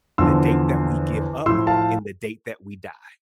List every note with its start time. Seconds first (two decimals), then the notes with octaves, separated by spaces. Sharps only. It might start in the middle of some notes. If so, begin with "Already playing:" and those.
0.18 E2 D3 F3 C6 E6
1.46 A2 F3 C6 E6
1.67 F5 A5